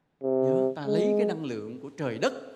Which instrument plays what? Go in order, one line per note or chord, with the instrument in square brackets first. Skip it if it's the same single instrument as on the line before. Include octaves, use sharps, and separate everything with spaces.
[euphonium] C3
G#3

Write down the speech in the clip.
Nhớ, ta lấy cái năng lượng của trời đất,